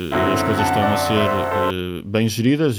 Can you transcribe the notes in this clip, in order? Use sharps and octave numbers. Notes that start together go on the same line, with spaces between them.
F#2 D3 F#3 C4 E4
F#5 A5
D5 F#5
C5 E5
A4 C5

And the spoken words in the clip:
as coisas estão a ser bem geridas.